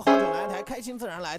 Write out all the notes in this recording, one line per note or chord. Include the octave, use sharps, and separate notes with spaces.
C#4 G#4 C5 E5